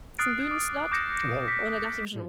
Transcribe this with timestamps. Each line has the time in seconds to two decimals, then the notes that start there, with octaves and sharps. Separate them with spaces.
0.19 D#6 F6 F#6 A6 C7 D7
0.51 D6
0.92 D6 G6 A#6 C#7 E7
1.48 B6